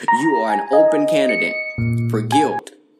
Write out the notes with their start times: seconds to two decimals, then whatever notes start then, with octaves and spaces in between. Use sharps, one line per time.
0.08 A#5
0.49 G#5
0.73 D#5
1.29 C#7
1.78 A#2
2.32 G#5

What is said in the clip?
You are an open candidate for guilt.